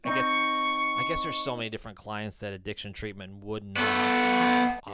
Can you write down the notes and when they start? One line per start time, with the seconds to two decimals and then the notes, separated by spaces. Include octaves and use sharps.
0.05 C4 D#4 C#6
3.76 B3 A4